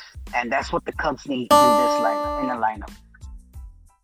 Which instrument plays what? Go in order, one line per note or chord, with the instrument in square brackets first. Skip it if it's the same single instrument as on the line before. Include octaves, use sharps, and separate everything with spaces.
[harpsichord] D4